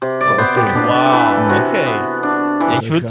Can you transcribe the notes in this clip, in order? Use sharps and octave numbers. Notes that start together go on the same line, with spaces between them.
C3
D5
B3 C5
G4
D4 B4
A4
A4
E3 B4
B4
C3 F#4
B3
D4
E3